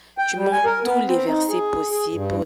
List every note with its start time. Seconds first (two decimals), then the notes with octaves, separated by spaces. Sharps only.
0.18 G5
0.37 G3
0.52 G#5
0.65 A#4
0.84 B3
1.07 C4
1.27 D#4
1.49 G#4
1.91 G#4
2.14 G2